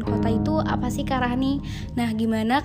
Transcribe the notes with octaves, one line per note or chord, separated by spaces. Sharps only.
D1 G#2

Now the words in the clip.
kota itu apa sih Karani? Nah, gimana